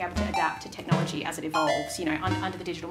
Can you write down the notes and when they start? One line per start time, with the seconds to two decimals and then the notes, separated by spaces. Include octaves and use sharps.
0.16 D#2 G#3
0.34 G5 A5
0.91 D3 D#3 F#3
1.54 G#5 C6 F6
1.67 D5 E5 F5
2.27 G#2 D#4